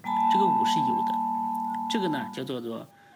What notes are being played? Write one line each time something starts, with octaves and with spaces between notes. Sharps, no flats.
G3 A#3 G#5 A5 B5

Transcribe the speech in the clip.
这个午是有的，这个呢叫做做